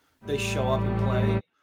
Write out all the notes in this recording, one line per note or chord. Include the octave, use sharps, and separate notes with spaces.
A1 A2 G3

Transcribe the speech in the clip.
they show up and play,